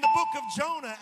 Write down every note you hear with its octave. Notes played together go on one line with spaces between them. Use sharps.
A5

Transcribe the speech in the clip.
the book of Jonah,